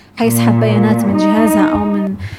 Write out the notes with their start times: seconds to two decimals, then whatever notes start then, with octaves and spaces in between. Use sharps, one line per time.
0.23 A#2
1.15 D#4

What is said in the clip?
حيسحب بيانات من جهازها أو من